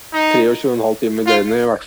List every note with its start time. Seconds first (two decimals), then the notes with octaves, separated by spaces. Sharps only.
0.13 D#4
1.27 F4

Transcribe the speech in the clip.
23,5 timer i døgnet i hvert